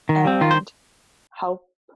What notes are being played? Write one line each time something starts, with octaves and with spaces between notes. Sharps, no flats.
D#3
G3 C4
D#3 F4
C5